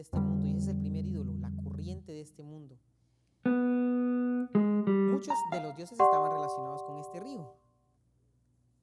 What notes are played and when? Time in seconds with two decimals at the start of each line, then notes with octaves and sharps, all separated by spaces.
0.13 F2 D3 G3
3.46 B3
4.55 G#3
4.87 G3
5.30 A#5
5.52 F5
5.99 G4 D5 F#5 C6 C#6